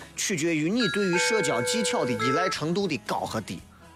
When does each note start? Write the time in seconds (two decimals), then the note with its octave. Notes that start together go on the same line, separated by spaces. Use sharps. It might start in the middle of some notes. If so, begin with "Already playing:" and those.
0.80 F6 G#6
1.13 B4 A5 G6 C#7
2.20 A4 E6 G#6 C7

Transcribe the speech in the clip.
取决于你对于社交技巧的依赖程度的高和低，